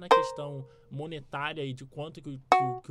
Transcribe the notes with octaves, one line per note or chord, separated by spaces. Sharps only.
A#4 C5
F#4